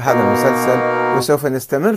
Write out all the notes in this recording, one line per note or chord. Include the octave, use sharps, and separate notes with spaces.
B2 A#3 D#4 A#4